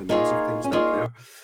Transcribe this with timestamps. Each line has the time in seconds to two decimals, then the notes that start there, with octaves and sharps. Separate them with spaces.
0.09 A#3 D#4 F4 G#4 C#5
0.64 C#4
0.72 A#3 D#4 F4 G#4 C#5